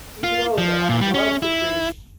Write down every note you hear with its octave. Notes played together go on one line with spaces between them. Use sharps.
F4
F3
A#2
G3
C#4
E4